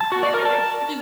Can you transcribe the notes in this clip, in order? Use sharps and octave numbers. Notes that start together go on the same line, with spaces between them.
A5
F#4
D5
A#4
A5